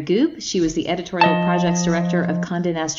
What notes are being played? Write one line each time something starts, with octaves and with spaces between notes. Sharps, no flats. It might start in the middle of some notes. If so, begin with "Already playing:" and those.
F3 D#5 A5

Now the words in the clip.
Goop, she was the editorial projects director of Condé Nast